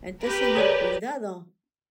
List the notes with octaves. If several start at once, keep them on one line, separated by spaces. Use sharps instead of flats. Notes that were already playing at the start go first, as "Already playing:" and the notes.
G4 A#4 B4
G#4 C#5 D5